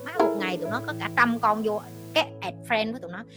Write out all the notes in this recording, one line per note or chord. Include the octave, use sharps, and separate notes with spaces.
E4 G#4 A#4